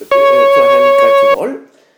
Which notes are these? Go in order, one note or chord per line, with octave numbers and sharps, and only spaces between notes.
C#5